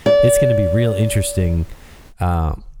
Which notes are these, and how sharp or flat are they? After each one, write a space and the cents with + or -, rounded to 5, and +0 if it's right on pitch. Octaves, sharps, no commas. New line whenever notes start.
D5 -35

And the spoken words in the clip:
it's going to be real interesting uh,